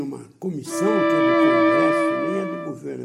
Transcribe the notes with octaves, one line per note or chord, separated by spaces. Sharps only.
E4 D5